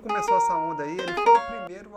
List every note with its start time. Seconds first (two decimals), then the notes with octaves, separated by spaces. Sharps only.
0.09 G#4
0.28 A#4
0.99 C5
1.08 F4
1.17 G#4
1.26 A#4
1.35 C#5 F5